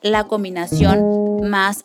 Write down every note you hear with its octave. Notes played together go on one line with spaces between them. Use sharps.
D#3
F2
G#3